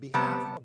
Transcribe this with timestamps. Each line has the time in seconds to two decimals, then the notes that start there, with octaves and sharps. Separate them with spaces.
0.14 C3 G3 B3 A5